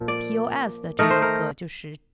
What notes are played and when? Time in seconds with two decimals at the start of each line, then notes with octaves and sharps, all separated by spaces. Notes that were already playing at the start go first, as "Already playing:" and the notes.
Already playing: A#2 F3
0.08 D5
0.99 D#3 A3 D#4 A#4
1.10 C5
1.22 A#4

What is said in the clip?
POS 的这么一个就是